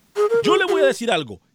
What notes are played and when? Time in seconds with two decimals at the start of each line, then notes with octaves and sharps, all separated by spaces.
0.16 G#4
0.30 A#4
0.44 G#4
0.68 G#4
0.72 G4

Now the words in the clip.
yo le voy a decir algo.